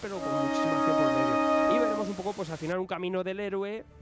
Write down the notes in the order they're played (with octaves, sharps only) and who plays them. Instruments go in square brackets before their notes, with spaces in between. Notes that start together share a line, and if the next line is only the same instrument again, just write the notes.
[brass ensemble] C#4 D#4 D#5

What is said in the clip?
pero con muchísima acción por medio. Y veremos un poco, pues al final, un camino del héroe,